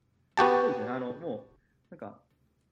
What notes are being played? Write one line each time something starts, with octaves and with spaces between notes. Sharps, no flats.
B3 F#4 G4 A5